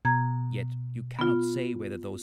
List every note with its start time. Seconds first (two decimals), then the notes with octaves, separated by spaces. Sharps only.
0.05 B2 A#5 G#6
1.19 B3 F4